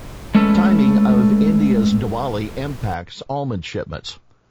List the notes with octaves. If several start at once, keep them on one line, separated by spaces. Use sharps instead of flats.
G#3 A3 C#4 A4 B4